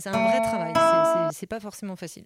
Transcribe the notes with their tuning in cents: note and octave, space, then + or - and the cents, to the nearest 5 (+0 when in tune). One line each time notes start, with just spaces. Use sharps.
A3 +40
E4 -5